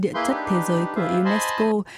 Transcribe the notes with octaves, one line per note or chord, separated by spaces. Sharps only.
A#3 E4 G#4 B4 C6 G6
D4 D#4 G4 B4
F4 G#4 B4 C5 E5 F5
C5 D#5 G#5 A5 B5 C6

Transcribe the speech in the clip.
địa chất thế giới của UNESCO